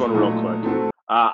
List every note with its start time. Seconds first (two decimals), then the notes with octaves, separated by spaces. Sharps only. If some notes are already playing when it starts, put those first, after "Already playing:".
Already playing: A#2 F#3 A3
0.14 A#2 F#3 A3 D#4
0.62 D#3 A3 C4 F#4 A4